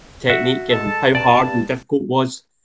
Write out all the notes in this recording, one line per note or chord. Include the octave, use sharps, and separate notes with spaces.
F#4 E5
G#3 A4 A5
G2 D5 A5